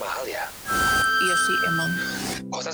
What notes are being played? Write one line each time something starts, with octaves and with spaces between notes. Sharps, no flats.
E6 G6